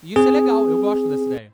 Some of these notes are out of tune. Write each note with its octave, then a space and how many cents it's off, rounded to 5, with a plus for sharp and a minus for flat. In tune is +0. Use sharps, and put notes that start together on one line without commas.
C4 +0 G#4 -5